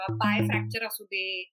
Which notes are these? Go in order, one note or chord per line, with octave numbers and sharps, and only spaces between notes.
A2
G#3
A2
A2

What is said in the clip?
पाय फ्रॅक्चर असू दे